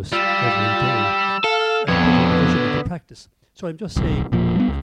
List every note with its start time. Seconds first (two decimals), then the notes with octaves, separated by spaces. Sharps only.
0.12 G3 F4 E6
1.44 A4 F5
1.88 F2 D3 B3 C#5
3.96 D1 B1
4.32 E1 A#2 F3
4.56 G3 B3
4.68 C#2